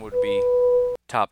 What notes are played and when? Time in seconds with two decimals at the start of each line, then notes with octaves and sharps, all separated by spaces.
0.13 B4